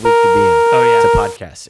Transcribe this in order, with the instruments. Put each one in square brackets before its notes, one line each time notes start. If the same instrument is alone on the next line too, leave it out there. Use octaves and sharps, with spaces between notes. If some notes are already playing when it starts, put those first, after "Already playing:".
[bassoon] A#4